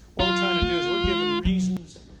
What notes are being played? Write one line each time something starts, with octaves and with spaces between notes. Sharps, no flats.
F#3 F4
A#3
G#3
F#3